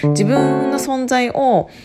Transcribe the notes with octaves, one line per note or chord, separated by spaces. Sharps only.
D3
A3 C4 F#4